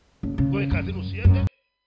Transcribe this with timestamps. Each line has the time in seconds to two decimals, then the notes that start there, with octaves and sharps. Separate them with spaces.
0.23 F#1
0.38 C#3
0.71 F#2
1.24 F#2